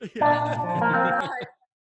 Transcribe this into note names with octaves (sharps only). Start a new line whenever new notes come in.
A#2 D4
F3
A#3
C4